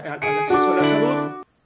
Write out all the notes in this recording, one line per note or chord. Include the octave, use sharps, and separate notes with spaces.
G#4 C#7 D7
D4 F#4 A4 D5 D6
D3 E4 F#5